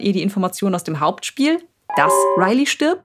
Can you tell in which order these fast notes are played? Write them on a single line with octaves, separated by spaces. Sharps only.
G#5 B5 C#5 C6 G4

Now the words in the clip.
eh die Information aus dem Hauptspiel, dass Riley stirbt.